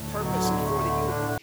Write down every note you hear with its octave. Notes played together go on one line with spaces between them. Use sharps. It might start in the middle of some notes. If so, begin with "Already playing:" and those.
Already playing: D2 A2 D3
A2 F#3
B2
A2 D3
A3
D3
A2 D4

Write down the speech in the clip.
purpose. And four, that you would